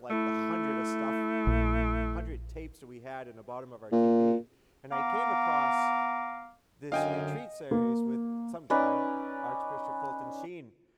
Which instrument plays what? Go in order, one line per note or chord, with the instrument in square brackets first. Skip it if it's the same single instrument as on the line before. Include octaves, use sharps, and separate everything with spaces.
[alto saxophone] A3 [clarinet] E4
[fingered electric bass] A#1
[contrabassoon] A#2
[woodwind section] B3 F5 A#5 D6
[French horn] F#2 [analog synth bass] D3 [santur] D#5 [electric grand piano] F5 G5 G#5
[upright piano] A#3
[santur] C#4 D#4 B4 D5